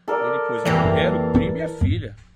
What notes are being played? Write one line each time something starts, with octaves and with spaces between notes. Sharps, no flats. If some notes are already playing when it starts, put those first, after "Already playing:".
A4 A#4 D5
F2 E3 A#3 G4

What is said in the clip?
Ele pôs a mulher, o primo e a filha,